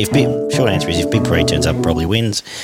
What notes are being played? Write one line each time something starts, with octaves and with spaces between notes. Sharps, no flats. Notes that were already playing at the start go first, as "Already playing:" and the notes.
Already playing: A3
B2 D4 A4 E5
A3
D3 D4 A4 E5
D3 A3
D4 A4 E5
B2 A3
D4 A4 E5
F#3
B3 F#4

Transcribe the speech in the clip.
If big, short answer is if Big Parade turns up, probably wins.